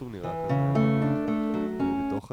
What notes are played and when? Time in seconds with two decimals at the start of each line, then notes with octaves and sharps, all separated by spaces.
0.24 E3
0.49 C#3
0.75 A3
1.02 D4
1.28 A3
1.54 F#3
1.80 C#4